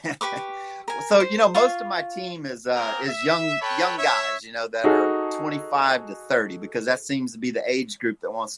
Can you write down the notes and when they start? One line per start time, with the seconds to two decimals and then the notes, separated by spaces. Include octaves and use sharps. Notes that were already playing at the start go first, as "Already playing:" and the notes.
0.21 G4 B4 C#6 D6
0.88 A#4 G#5
1.20 C5
1.54 F4 F5 C#6
2.74 A#3 C4 G#4 A#4
3.08 E5
3.61 A4 B4 C#5 G5 B5
3.98 C#5 E5
4.84 D#4 F#4 G#4 A4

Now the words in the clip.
so you know most of my team is uh is young young guys, you know, that are 25 to 30 because that seems to be the age group that wants